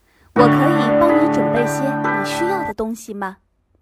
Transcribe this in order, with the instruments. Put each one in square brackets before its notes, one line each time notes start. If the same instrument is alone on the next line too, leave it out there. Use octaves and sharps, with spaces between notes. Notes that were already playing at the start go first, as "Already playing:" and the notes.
[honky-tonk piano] A2 D3 [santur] C#4 F#4
[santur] D4 D5
G#4 B5
G5
G4 A4 B4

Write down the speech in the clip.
我可以帮你准备些你需要的东西吗？